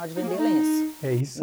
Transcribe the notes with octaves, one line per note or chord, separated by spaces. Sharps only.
D#4
A#3
G#4
A3
D#4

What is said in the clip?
hora de vender lenço. É isso